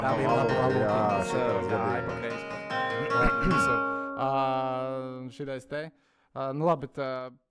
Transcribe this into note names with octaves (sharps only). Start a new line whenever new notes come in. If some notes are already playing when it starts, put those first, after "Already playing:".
Already playing: G#3
D#3
A#3
C3
C3
F#3
A#3
F#3
A#2
A#2
C#3
G#3
G#3
G#3
A#2 C4
A#2
A#2 C#4
A#2
G#3 C#4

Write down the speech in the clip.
Tā bija laba jā, kas uh, gāja pa kreisi. pa Labi, visur. Uh, šitais te. Uh, nu labi, bet uh,